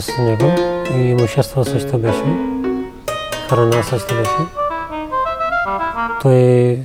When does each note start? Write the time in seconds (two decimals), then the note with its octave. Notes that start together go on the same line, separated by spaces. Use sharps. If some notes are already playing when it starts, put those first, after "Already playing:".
0.08 A#4
0.40 F3
0.57 F4
0.85 E5
1.18 C#5
1.66 C#3
2.06 A3 C#4 F#4 B4
2.24 C4 A#4
2.64 F#4
3.08 D#5
3.32 D#4
3.49 C#5
3.72 E3
3.87 G3
4.09 G3
4.25 F#4
4.57 D5
4.70 E4
4.91 D#4
5.12 C5
5.25 E5
5.40 E5
5.51 F5
5.66 G3
5.79 E4
5.95 A#3
6.09 A#4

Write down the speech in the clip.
с него и имущество също беше. Храна също беше. Той